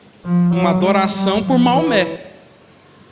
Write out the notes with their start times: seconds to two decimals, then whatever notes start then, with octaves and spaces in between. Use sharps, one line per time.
0.25 F3
0.54 F#3
0.84 G#3
1.14 G3
1.44 F3
1.73 E3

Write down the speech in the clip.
uma adoração por Maomé.